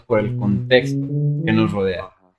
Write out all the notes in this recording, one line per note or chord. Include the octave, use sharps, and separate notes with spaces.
B2
C#3
D3
E3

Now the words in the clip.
por el contexto que nos rodea.